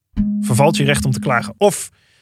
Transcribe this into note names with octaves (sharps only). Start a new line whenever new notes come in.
G#3 B3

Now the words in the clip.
vervalt je recht om te klagen. Of